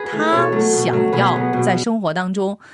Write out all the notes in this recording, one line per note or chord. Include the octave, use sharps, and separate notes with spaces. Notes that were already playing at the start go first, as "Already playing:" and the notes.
Already playing: F#4 G#4 B4
E3 A3
B2 A4 C#5
F#3 A3
B2
F#3 A3
B2 G#4 B4
F#3 B3
B2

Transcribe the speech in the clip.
他想要在生活当中